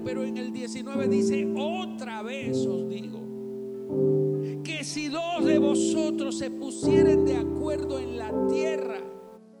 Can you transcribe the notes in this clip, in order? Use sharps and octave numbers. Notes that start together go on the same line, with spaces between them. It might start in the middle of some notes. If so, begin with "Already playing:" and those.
Already playing: E3 A3 G4
A2 G3 E4
C3 A3 C4
D3 G3 C4 G4
A2 E3 G3 C4 E4
E2 C3 E3 G3 D4
G3 C4 A4 C5